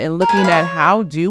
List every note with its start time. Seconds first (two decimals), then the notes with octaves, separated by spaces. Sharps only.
0.22 A#4
0.29 G#5
0.37 B4
0.44 F5
0.52 C#5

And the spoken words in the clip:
and looking at how do